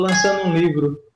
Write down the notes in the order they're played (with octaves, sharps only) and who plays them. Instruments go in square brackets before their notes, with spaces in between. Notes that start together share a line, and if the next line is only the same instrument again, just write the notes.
[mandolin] G#4 G#5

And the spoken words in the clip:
lançando um livro